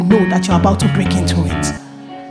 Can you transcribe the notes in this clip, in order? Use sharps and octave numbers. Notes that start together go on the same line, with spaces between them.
F#3
F2
C#3
F2
D2